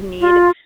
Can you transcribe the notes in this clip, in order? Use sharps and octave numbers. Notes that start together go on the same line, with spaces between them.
F4